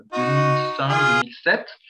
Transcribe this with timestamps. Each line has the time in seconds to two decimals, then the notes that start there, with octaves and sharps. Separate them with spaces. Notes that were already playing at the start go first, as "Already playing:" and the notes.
0.13 D#4 F#4
0.89 F4 G#4